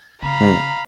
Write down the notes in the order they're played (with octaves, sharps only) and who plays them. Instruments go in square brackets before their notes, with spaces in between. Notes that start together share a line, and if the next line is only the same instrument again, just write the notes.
[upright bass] C#3 [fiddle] F5 B5 [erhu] A#5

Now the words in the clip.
Sí. Mm.